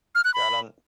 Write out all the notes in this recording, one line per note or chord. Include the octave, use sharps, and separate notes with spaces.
F6
F#6
B5